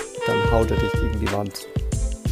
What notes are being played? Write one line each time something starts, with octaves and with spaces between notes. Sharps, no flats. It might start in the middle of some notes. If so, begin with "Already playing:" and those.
A#4
A#4